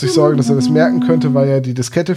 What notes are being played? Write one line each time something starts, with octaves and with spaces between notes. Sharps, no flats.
F#4
E4
F4
B3
A#3
B3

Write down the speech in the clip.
sich Sorgen, dass er das merken könnte, weil ja die Diskette